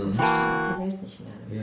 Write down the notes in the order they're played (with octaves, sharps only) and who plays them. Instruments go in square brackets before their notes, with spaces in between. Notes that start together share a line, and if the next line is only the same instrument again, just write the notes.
[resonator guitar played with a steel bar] E3 A#3 [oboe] F#4 [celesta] G5 A5